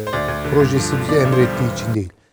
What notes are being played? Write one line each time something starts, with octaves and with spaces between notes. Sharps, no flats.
C5
D2 D5
D2
D3
G2
F3
D3
B2 D5
B1
C5
G3
E1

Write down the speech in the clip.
projesi bize emrettiği için değil.